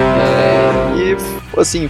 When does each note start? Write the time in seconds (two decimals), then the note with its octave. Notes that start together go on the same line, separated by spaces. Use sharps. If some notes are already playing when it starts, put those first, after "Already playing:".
Already playing: C3 G3
0.13 C#4 F4 A#4
0.32 G3
0.51 C#4 F4 A#4
0.71 G3
0.90 C#4 F4 A#4
1.09 G3